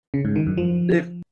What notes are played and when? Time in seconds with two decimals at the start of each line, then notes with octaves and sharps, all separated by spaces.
0.14 C#3
0.25 G#2
0.36 D#3
0.47 F#2
0.57 F3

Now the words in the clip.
If,